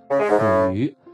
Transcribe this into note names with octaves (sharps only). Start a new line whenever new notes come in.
C#3
G#3
G#2
A2